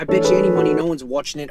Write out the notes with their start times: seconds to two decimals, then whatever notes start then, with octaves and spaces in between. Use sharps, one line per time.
0.08 E3 A3 D4 A4 C#5
0.24 G#4 B4
0.56 F#4 A4